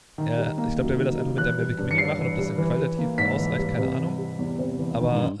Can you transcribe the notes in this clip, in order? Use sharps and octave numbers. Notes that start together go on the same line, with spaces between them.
D#3
G3
A#3
F#2
D#3
G3
E3 F#6
G3
G2
C#7
G2 C7
E3
G3
E3
G3
A#3
G#2 B6
E3
G3
C3
E3
G3
E2
C3
E3
D#3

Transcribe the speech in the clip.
er, ich glaube, der will das einfach mit der Mavic Mini machen. Ob das dann qualitativ ausreicht, keine Ahnung. Aber mhm.